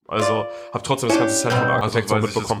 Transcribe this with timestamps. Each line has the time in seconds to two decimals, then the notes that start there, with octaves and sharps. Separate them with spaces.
0.19 F4 D5
1.09 C#4 D4 E4 G4
1.50 B2 G3 C4 G6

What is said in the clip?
Also habe trotzdem das ganze Set von Also, Architects weil noch sich das mitbekommen.